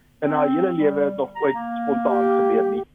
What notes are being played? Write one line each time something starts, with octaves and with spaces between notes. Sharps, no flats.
C4
G3
A#5
A#3
G4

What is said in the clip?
In haar hele lewe het nog ooit spontaan gebeur nie.